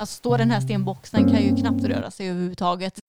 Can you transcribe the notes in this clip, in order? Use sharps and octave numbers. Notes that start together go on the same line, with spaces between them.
C3
G2 A#3 C4 C#4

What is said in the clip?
Alltså står den här stenboxen kan ju knappt röra sig överhuvudtaget.